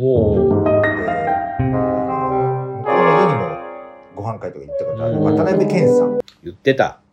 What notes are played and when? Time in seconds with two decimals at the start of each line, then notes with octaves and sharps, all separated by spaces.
0.15 D#1
0.36 G4
0.51 G#2
0.66 D#5
0.84 A#6
1.08 F5
1.27 G5
1.60 C3
1.72 G#2
2.08 C4
2.31 G3
2.86 C4 F4 G#4 A#4 C#5 D5
4.70 C#5
5.11 E2 G#2 D3 D#3
5.48 D3 G3 G#3
5.79 B3 B4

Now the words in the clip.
もで、あの、向こうの家にもご飯会とか行ったことある、うんうん渡辺謙さう、言ってた。